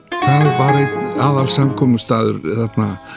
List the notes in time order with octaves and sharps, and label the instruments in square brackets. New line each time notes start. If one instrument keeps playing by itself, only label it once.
[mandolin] F4
[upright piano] G#2 [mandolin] F#4
[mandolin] G#4
[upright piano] F3 G#3 [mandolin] F#4
[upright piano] G#2 [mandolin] G#4
[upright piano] F3 G#3
G#2
F3 G#3
G#2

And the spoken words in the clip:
Það var einn aðal samkommustæður þarna